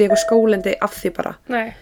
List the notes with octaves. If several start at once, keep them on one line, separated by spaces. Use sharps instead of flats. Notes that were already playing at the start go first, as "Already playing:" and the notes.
E5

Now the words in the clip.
í eitthvað skólendi af því bara. Nei.